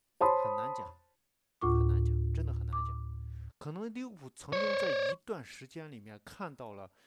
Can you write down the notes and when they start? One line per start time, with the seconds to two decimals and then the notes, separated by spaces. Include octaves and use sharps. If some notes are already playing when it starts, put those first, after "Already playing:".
0.20 C5 C#5 A5 B5 C6 D#6
1.61 D2 A2 F4 C#6 D6
2.73 D6
4.53 C5 C#5